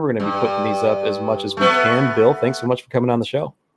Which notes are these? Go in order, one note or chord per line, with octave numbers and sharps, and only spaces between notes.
G2
A3 B3